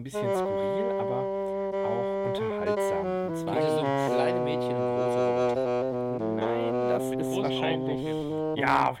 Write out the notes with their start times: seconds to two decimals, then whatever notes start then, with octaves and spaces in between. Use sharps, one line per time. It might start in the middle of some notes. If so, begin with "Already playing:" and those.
0.14 G#3
0.24 G3
0.35 F#3
0.45 G3
1.72 G3
2.39 A3
2.51 G#3
2.66 G#3
2.77 G3
3.03 F#3
3.29 E3
3.56 D#3
3.83 C#3
4.08 B2
5.56 C3
5.66 B2
5.82 C3
5.93 B2
6.19 A2
6.41 A2
6.46 A#2
6.72 B2
6.98 C3
8.03 D#3
8.23 D3
8.30 D#3
8.57 C#3